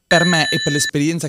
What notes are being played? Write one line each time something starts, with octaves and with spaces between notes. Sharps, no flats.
A6
A6
A6